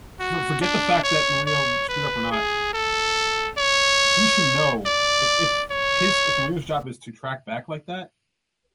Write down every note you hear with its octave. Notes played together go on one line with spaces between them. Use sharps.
F#4
D4
C#5
C#5
B4
G#4
A4
C#5
D5
C#5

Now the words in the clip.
for, forget the fact that Mario screwed up or not. He should know if, if his if Mario's job is to track back like that,